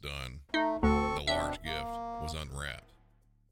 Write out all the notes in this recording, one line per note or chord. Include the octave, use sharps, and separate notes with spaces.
A3 D#4
D2 C4 A4 C#6
B2 C4 D4 E5
A#3